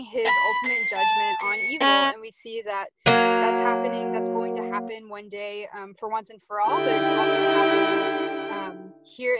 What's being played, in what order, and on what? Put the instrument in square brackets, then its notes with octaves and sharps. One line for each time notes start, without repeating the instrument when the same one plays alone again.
[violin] B5
C7
A5
C#7
C#4
[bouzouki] F#3 A#3
[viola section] D3 D#4 E4 G4 G5